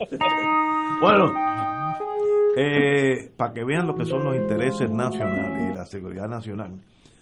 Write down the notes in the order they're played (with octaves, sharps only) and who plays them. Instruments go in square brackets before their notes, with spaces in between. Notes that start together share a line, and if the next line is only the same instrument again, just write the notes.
[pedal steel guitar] D#4 A#5 [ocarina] D#6
[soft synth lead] G5
G#4
[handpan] F#4
E3
C5
G#3
F4
A3
F#4
E5
C#4
A#3